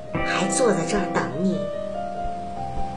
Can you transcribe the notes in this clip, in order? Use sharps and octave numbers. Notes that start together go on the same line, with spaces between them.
E3 C4 G4 D5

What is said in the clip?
还坐在这儿等你。